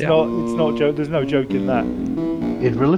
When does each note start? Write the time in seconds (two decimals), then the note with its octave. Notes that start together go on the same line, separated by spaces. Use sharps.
0.16 A#2
1.17 C#3
1.49 G2
1.73 B1
1.97 F1
2.17 E3
2.40 A#1
2.59 B1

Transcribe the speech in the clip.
Yeah. not it's not joke there's no joke in that It really